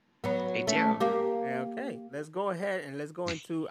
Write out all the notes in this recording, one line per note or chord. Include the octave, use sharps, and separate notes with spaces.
F#3 B3
A3 C#4
A#3 G4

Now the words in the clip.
I do. Okay, let's go ahead and let's go into.